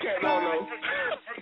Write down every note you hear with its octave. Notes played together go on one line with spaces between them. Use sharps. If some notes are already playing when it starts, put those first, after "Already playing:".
D#4 F#5 A5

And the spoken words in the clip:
cat don't know. Hey,